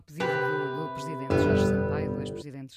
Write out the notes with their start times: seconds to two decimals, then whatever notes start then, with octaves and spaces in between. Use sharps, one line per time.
0.20 C3 G4 A#4 B4
1.30 G1 F2 B2 G3 B3 E4